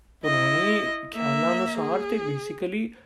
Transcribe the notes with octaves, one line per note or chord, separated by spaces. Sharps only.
E4 D#5
A#3 E5
G#4